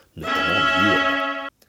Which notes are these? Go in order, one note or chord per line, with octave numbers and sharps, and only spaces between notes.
C#4 E5